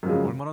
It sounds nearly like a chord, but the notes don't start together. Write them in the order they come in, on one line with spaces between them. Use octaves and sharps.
F#2 F3 G#3 C#3